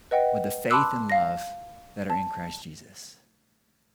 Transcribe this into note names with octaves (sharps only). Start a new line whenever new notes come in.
B4 D#5 F#5 G5
A5 B5 C6 D6 E6 F#6
F5 A#6
A5